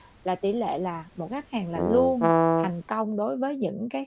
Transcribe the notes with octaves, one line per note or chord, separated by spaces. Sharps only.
F2
E3